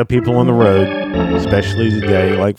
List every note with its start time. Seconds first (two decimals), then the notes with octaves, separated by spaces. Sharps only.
0.16 E4
0.37 F3
0.60 G3 D4 C#5 G#5
1.14 D#2 F3 A3 C#4 A4 A#5
1.47 G2 A6
2.02 G4 A4 C5 F#5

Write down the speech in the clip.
of people on the road. especially today. Like,